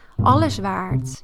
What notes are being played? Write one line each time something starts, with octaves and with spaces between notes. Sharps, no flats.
G2 A#2
C3